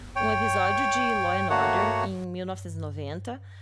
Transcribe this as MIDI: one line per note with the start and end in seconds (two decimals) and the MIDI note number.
0.16 1.48 73
0.16 1.48 79
1.50 2.04 57
1.50 2.04 58
1.50 2.04 66
1.50 2.04 73
1.50 2.04 78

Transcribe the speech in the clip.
um episódio de Law and Order em 1990,